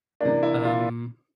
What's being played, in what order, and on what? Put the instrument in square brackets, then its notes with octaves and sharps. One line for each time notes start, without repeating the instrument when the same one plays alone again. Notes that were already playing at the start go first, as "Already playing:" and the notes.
[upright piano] C3 E3 A#3 [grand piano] D4
[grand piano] E4
F4